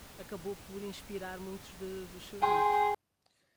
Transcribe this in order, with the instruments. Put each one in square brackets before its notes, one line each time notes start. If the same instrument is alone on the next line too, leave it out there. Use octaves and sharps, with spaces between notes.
[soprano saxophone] G#4 [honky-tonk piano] G5 G#5 C6